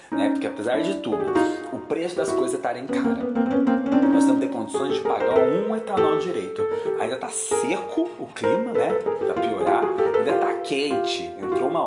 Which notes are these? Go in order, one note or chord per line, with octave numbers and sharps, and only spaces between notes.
C#4 D#4
D4 E4
G#4
G4
F#4
D#4 F4
G4
E4 F#4
B3 C#4
A#3 C4
B3
A#3 C4
C4
B3 C#4
A#3 C4
C#4
C4 D4
C#4 D#4
C#4 D#4
F#4 G#4
G4 A4
G#4 A#4
A#4 C5
A#4
A4 B4
G4 A4
A4
A#4
G4 A4
G#4 A#4
A#4 C5
A4 B4
A4 B4
G#4 A#4
G4 A4
F4 G4
G#4
F4 G4
F#4 G#4
G4 A4
A#4
A4 B4
F4 G4
F4 G4
F#4
F4 G4